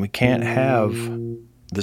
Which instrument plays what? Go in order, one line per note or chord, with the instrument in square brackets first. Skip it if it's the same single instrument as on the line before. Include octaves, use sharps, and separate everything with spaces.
[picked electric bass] A#2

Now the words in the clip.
we can't have the